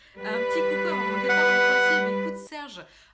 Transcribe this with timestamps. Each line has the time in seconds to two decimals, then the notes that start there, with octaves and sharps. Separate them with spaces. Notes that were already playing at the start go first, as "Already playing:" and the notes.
0.17 G3 B4
1.29 F#5